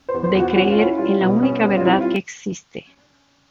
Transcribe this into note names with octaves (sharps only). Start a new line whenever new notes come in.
C5
E2
C5
E2 F#4
C#4 F#4
F4
C#4
E4
G3 F4
B2
C#4
G3
F4
C4 E4
F4